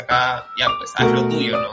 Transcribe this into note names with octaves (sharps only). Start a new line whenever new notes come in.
E6
D6 F7
B2 A3 F#4 A#4
D5 D#6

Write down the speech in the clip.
acá, ya pues haz lo tuyo, ¿no?